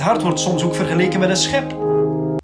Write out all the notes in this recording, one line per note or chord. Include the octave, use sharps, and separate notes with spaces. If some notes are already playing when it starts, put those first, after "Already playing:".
D#3 G#3 C4 D#4
D#4
F4
C3 D#3 A#3 G#4